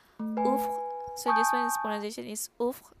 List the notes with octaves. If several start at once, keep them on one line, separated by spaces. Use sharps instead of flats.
A3
B4 G#5
G#5 A5 C#6 D#6 G6